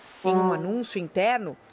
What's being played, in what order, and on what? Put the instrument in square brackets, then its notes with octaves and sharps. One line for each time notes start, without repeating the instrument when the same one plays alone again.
[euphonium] F#3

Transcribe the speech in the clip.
Em um anúncio interno,